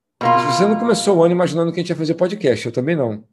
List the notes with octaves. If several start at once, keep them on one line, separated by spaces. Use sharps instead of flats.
B2 A#3 F4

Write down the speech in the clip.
você não começou o ano imaginando que a gente ia fazer podcast, eu também não.